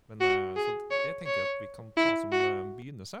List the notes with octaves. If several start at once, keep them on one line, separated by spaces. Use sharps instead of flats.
F#4
G#4
C#5
C#5
E4
F#4